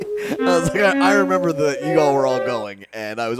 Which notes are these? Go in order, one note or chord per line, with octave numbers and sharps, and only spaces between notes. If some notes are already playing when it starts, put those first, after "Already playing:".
Already playing: G#4
C4 A#4
C5
D5
C#5
C#4 C#5
B4
F#4 C5
C#5
C#5
D5
G4 C5
D5